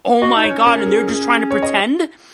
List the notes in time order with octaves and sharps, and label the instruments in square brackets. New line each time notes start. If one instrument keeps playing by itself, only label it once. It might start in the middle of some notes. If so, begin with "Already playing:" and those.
[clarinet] F#4 [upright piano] D#5
[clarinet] D#4
[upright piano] C#5
[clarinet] C#4
[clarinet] C#4 [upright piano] A#4
[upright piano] G#4
G#4
C#5
D#5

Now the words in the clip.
Oh my god, and they're just trying to pretend?